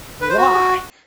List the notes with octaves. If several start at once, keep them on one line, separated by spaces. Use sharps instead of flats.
B4
C5
F#4